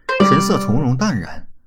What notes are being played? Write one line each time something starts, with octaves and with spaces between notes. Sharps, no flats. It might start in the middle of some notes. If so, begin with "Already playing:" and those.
C5
G3 D5